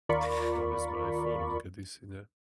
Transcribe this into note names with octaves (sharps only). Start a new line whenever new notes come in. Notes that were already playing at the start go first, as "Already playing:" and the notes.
D#2 F4 A#4 D5 B5 C#6